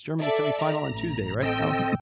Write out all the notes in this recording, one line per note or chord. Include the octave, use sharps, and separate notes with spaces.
A4 D5 E5
A#5
A1
C4 A4 D#5 G5 E6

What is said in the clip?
Germany semifinal on Tuesday, right, Allison?